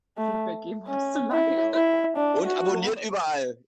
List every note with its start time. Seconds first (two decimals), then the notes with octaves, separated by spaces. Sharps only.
0.18 A3
0.88 C#4
1.32 E4
1.75 E4
2.17 D4
2.46 F#4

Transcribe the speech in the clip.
Feedback geben, ob es zu lange Genau. ist. Und abonniert überall.